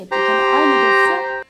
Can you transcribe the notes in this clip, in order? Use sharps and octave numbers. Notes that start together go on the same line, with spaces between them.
G4 C5 A#5